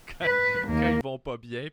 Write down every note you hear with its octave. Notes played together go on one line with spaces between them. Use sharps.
B4
D#2 A#3